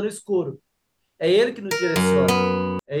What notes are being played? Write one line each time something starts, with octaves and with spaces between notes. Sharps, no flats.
A#4
F#2
B3